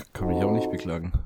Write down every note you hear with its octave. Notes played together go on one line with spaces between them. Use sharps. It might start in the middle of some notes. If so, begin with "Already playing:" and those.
F2 D#4 F#4 A4